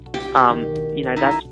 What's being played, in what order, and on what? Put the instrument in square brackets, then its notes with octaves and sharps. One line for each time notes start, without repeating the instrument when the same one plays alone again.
[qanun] G4
[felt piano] D#3
[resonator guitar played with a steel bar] D#4 E4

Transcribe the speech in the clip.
um, you know that's